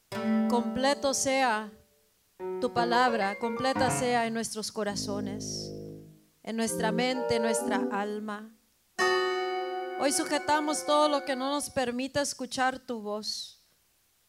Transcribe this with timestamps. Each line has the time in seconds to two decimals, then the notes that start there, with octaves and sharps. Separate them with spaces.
0.12 G3 A3
2.40 F#3
2.77 F3
2.93 B4
3.08 C#5
3.22 C7
3.43 A#4
3.57 D6
3.75 G#2
3.88 C#3
4.89 G#1
6.68 F3 D#4 G4 C5
7.13 A#4 D5 G#5 A#5
7.59 A#3 B3 C#4 G4 B4
8.99 C4 F4 F#4 F#5 A5 D#6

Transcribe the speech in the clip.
completo sea tu palabra, completa sea en nuestros corazones, en nuestra mente, en nuestra alma. Hoy sujetamos todo lo que no nos permita escuchar tu voz.